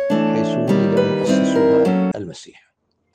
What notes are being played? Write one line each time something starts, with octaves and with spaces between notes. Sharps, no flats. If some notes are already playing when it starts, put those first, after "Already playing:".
Already playing: C#5
E3 A3 D4
D#3 G3 A#3
B4
D#3 G3 C4 E4
A#4
F#3 A#3 C#4 A4